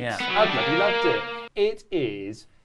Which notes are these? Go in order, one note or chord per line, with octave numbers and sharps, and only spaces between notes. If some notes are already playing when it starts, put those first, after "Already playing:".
B3
F#3
G3
D4
A#3